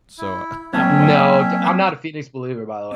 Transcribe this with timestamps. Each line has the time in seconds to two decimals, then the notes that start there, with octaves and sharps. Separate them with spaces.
0.18 E4
0.73 F#3 A#3 C4 C#4 C#5 E5 A5 G#6